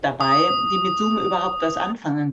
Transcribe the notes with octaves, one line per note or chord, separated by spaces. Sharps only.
D#6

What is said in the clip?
dabei, die mit Zoom überhaupt was anfangen